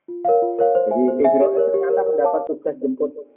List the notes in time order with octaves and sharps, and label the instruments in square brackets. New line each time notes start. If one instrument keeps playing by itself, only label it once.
[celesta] F4
A#4 C#5 F5
F4
A#4 C#5 F5
C5
E5 G#5
C5
E5 G#5
G4
A#4 C#5
G4
A#4 C#5
A#4
C#5 F5 A5 D6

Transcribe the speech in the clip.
Jadi Ibrahim ternyata mendapat tugas jemput